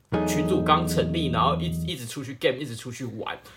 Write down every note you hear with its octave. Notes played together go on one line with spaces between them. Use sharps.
E2 F#3 A3 D#4 G#4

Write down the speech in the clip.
群主刚成立，然后一直一直出去 game，一直出去玩，